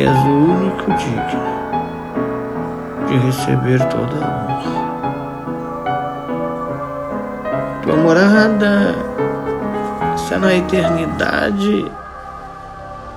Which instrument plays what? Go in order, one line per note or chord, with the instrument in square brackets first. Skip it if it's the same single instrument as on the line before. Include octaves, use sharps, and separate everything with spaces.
[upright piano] E2 A5
G#5
A5
B2 A3 C#4 G#5
E2 G#5
F#5
B2 A3 C#4
A5
E2 G#5
B2 A3 C#4
E2
B2 A3 C#4
C#3 F#5
E3 B3 E5
C#3 F#5
G#5
E3 B3
A5
C#3 G#5
E3 B3
C#3 F#5
E3 B3
C#3
G#3 B3
D#5
C#3 E5
C#5
G#3 B3 D#5
C#3 D#5
G#3 B3 B4
C#3 A4
A4
G#3 B3
G#4
E2 G#4
D#3 F#3 D#5
D#5
E2 E5